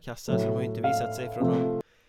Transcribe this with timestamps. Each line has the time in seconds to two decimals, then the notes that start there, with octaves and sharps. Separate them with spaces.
0.28 A2 F#3 A3
0.84 F5
1.40 C3 F3 A3